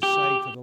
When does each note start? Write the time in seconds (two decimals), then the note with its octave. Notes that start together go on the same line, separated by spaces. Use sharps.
0.03 G4